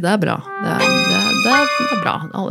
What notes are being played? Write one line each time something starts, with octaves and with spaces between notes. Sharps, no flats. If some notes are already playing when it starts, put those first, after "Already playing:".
G4
C5 D#6
D5 C#6 F#6 C7